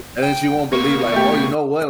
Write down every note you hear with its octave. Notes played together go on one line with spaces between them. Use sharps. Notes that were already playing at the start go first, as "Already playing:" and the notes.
G5
B2 A#3 C#6
A3 G4